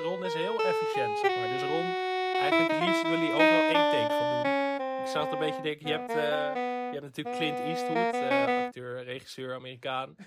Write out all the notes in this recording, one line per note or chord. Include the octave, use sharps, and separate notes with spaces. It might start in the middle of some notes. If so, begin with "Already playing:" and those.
Already playing: B4
A#4
A4
G#4
G4
F#4
F#4
E4
D#4
F4
E4
E4
D#4
D4
D4
C#4
C4
B3
A#3
C4
B3
B3
A#3
B3
C#4
B3